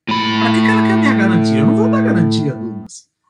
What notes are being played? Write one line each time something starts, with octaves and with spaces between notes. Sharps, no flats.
A2 B5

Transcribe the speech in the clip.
para que, que ela quer a minha garantia? Eu não vou dar garantia, Dumas.